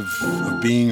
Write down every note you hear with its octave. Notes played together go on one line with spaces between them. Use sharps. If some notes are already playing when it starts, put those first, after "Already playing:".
Already playing: F6
D2 C3 F3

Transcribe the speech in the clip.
of, of being